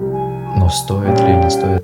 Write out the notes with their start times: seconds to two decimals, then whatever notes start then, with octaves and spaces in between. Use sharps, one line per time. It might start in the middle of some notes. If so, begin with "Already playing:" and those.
Already playing: C2 C3 F3
0.13 G#5
1.05 A#2 G3 C#4 F4 G5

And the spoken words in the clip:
Но стоит ли, не стоит?